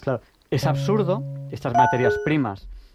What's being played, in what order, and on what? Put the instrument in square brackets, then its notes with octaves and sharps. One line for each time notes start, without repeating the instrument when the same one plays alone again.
[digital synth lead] C#3
[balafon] F5 A5 [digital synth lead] F#6
[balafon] G#4